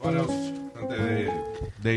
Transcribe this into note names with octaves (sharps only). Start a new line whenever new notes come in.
E3
C#4
C4
A2 A#3
A4 G#5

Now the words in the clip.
what else? Antes de, de